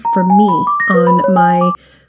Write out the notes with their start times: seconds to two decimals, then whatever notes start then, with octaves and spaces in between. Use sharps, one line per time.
0.05 A#5
0.30 G#5
0.48 B5
0.67 D6
0.80 A#6
0.94 B4
1.07 B5
1.24 C#5
1.36 G#5
1.61 D6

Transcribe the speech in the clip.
for me on my